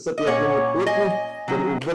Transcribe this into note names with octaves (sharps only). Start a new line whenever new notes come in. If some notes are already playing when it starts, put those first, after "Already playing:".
D#5
A#2 A#3 C#4 C#5 F#5
D#5 G#5
D#3 F#3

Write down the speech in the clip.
setiap lu nge-tweet nih dari Uber